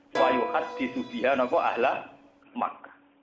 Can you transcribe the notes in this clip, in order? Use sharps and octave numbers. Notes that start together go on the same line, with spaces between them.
A#3 E4 B4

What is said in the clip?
wa yuhaddisu biha napa ahla Makkah.